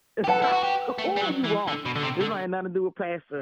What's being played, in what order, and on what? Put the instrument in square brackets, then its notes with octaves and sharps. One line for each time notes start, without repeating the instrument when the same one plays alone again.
[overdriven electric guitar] G4
[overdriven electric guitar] A4 [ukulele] B4 F#5 A5
[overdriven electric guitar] E4
F#4
G4
A3
G3
F#3
E3
D3
B2
D3
C3
D3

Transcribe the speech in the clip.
It's not. Oh, you wrong. This don't have nothing to do with pastor.